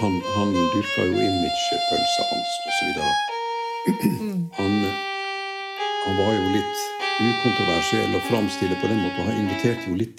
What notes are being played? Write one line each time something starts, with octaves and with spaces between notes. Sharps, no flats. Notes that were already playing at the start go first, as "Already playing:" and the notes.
Already playing: A#4
C5
C5
C#5
F5
G5
G#5
A#4
G4
G#4
G4
C#4
E4